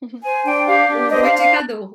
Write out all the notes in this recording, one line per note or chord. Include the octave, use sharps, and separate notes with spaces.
C5 G#5
D4 G5
G4 F5
D4
C5 D#5
F5
D4
F5